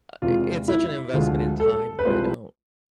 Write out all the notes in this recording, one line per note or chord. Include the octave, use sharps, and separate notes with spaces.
E2 C3 G#3 F4
E4
D2 D3 F3 G#3 F4
A4
B4
C2 C3 F3 G#3 C5